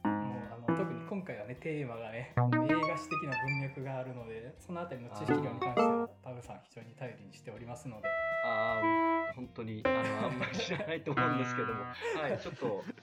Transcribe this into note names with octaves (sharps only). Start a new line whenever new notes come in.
G#2
E3
B2
D#4
D#4
C#6
D#6
A5
D7
B2 D3
F#4
G#3 A#3 A4
E5
E4
C4
B2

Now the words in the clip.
もうあの特に今回はねテーマがねもう映画史的な文脈があるのでそのあたりの知識量に関してはタウルさん非常に頼りにしておりますのでああ、本当に、あの、あんまり知らないと思うんですけども、 はい、ちょっと、